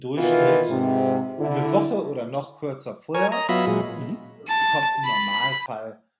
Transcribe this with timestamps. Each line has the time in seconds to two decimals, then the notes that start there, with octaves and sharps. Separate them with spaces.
0.17 B2 D#3 E3 B3 F4
0.69 G#2 C3
1.39 D3 E4
3.15 A#4 C#5 G#5
3.32 D#5 A#5
3.49 F#3 B3 F4 D#5 E5 B5
3.67 A#2 F#3 G#3
4.48 A5
5.05 B5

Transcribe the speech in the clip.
Durchschnitt eine Woche oder noch kürzer vorher mhm. und bekomme im Normalfall